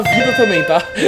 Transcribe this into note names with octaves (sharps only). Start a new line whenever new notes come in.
F5
D#5
C5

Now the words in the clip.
vida também, tá?